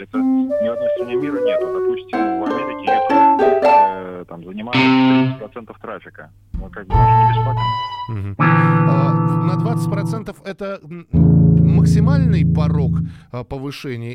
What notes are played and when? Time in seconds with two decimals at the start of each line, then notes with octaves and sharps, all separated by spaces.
0.14 C4
0.49 D5
0.75 D5
0.98 F#4
1.20 D4
1.35 B4
1.47 D#5
1.60 F#4
2.13 E4 C5 F#5
2.46 D4 C5
2.87 C5 G5
3.09 C#4 E4 C#5 A5
3.39 G4 G#4 C#5 E5
3.62 D5 E5 F5 A5
4.75 C3
6.54 F3
6.90 F#1 A#2 A4
7.58 B5
8.39 A#2 D3 E3 F3 B3
11.14 E2 A2 C#3